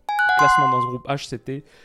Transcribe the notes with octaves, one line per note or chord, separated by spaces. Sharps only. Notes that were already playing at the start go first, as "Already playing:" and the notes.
G#5
F#6
F#5
C6